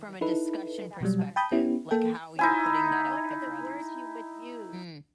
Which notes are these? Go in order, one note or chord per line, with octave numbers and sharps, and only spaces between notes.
D#4 E4 A4 B4
B2 F#3 G3
G5 A5 B5 D#6 G6
B3 C#4 E4 G4
A#3 A4 G5
D#4 E4 G#5